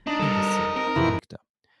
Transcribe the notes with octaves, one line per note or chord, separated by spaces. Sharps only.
D4 D#4
G3 A4 A#4
C4 A#4
F2 E3 E4